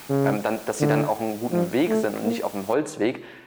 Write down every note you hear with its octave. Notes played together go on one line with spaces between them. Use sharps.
C#3
D3
F3
A3
A#3